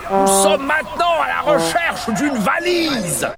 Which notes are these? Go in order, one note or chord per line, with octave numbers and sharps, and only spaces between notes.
G3
E3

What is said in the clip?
nous sommes maintenant à la recherche d'une valise.